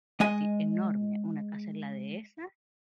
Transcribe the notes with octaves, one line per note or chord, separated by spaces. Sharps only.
G#3 D#5 G#5